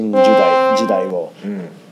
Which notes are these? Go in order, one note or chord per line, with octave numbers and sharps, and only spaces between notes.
C4